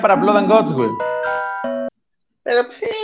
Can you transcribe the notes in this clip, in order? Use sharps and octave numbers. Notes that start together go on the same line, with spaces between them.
A#3 B3 C#4 D4 G#5
B5
B4 D#5 A#5 F#6
G5 B5 F6 G6
B3 C#5 E5